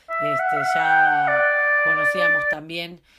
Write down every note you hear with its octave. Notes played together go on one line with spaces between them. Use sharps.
E5
F#5
E5
F#5
G5
F#5
D5
D5